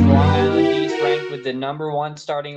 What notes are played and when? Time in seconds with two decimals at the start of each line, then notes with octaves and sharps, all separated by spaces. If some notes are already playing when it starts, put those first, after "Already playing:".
Already playing: F#2 D3 A#3
0.12 G4 B4
0.49 E4 G4
0.85 F#4 A#4